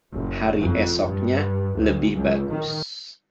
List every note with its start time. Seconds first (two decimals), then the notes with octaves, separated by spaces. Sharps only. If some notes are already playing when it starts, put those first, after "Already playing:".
0.12 F#1
0.62 F2
1.05 G2
1.77 D2
2.14 C#2
2.50 D#3